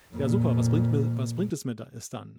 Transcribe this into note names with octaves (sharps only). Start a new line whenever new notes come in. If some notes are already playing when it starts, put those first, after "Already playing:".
F2 A#2